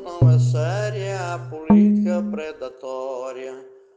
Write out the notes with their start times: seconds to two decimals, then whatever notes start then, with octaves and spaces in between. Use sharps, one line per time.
0.22 B2
1.70 G#3